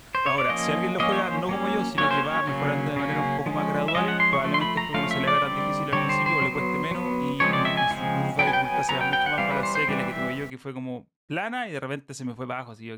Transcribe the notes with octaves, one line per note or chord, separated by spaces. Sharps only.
C5
C#5
D5
F3 A#3 C#4 D#5
F3 A#3 C#4 D#5
C#5
C5
F#3 A#3 C#4
F#3 A#3 C#4 C#5
C5
C#5
C#3 F#3 A#3 C#4
C#3 F#3 A#3 C#4
F3 G#3 C#4
E5
F3 G#3 C#4 D#5
F#5
C6
C#6
F3 A3
C6
B5
A#5
F3 A3 C#4 F5
E5
D5
D3 G3 C4
D3 G3 C4 C#5
C5
C5
F#3
B3
F#3 B3
C#3 F3 G#3 C4 C#5
D5
E5
G#5
C#3 F3 G#3 C4
F#3 B3 G5
G#5
G5
G#5
F#3 B3 A#5
G5
G5
F#5
E3 G3 C4 F5
B4
C5
C5
E3 G3 C4
E5